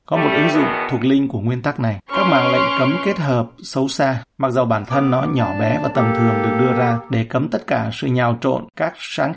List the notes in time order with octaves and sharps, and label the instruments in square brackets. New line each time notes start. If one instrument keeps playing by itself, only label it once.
[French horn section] G3 A3
E2 B2 D#3 B3
[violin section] C#4 B4 C6 C#6 F6 D7
[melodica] B3 D6
D4 A5
A#3 G4 A4